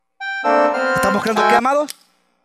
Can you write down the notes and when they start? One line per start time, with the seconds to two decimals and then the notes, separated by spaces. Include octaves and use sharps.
0.21 G5
0.44 A3 A#3 C4 D4 E6
0.74 B3 C4 C5 F6
1.36 G#3 A3 F#4 E5 G5 G#5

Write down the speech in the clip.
Estamos creando qué, amados?